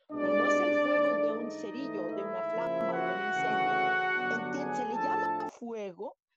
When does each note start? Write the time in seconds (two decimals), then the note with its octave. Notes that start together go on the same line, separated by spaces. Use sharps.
0.12 C2 B2 G#3 D4 D5
0.93 G#2 E3 A3
1.32 D#4 D#5
1.73 G#2 E3 A3
2.13 E4 E5
2.54 C#3 F3 A#3
2.94 F#4 F#5
3.33 D2 C#3 E3 A3
4.15 G2 D3 F#3 B3 D4
4.54 G#4 G#5
4.94 A2 F3 A3 D4 A4 A5